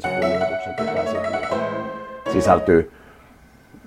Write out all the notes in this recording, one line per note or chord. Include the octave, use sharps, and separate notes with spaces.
F#2 C#3 F#3 F#5
E5
E5
F#5
D#2 D#3 A3 E5
F#5
E5
C#5
D#5
E5
F#5
E5
A2 E3 G#3 C#4 E4 C5
C#3 F#3 A3 C#4 E4 C#5
D#5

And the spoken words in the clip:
Se kunnioituksen pitää siihen niin kuin sisältyä